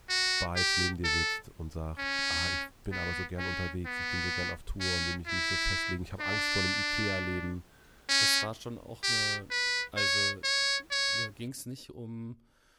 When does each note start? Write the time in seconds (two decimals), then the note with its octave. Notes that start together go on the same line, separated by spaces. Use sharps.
0.09 F#4
0.56 G4
1.04 A4
1.98 C#4
2.92 B3
3.38 C#4
3.86 B3
4.80 C#4
5.27 E4
6.21 D4
8.09 C#4
9.03 G4
9.51 B4
9.97 C#5
10.44 C#5
10.91 C#5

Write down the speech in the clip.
Bar jetzt neben dir sitzt und sagt, ah, ich bin aber so gern unterwegs, ich bin so gern auf Tour und will mich nicht so festlegen, ich habe Angst vor einem Ikea-Leben. Das war schon auch eine, also da ging es nicht um,